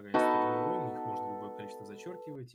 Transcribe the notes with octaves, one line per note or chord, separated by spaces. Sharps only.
B3 D#4 F#4 A4 B4